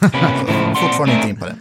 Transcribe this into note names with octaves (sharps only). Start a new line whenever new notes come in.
C3 A#3 C#4 G4 B4
A2 C#3 F3 E4
A#2 C4 B4 D5 F#5 C6
A3 C4 D4 G#4 A#4 E5